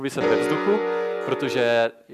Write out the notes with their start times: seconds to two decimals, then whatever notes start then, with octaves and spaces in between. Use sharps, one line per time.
0.21 F#3 D4 G#4 A#4 B4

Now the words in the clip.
vyset ve vzduchu, protože